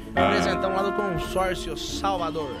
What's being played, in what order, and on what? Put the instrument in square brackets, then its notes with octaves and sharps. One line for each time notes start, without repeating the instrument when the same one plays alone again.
[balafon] C4 [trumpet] F4 [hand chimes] G4 D#5 E6 [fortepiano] F5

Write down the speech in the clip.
Ah. Presentão lá do consórcio Salvador.